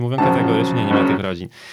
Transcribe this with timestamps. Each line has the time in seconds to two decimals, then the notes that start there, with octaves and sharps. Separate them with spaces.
0.18 G#1 F#2 C#3 F3 A5
0.91 F#1 F#2 C#3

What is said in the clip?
mówią kategorycznie, nie ma tych rodzin.